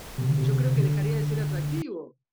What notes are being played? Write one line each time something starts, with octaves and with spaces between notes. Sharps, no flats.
C3
D3
C3
D3